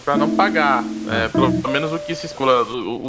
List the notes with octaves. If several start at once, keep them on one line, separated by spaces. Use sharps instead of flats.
A3 C4 D#4 E4
E2 B2 F3 F#3 D#4 E4
D5